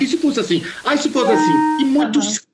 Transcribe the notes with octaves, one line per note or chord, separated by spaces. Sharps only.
E4
C#5
G5
D#4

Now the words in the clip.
E se fosse assim? Ah, se fosse assim? E muitos uhum.